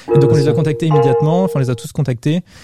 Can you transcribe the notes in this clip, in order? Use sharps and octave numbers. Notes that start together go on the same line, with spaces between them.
D4 F4 A#4
A#4 F5 G#5 C6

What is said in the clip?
Et donc on les a contactés immédiatement. Enfin, on les a tous contactés